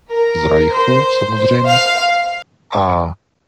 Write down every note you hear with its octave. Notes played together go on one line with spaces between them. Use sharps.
A#4
C5
C5
F5